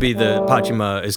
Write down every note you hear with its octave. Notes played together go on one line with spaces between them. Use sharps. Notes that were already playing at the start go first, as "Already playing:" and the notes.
A2 G3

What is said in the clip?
be the Pachima is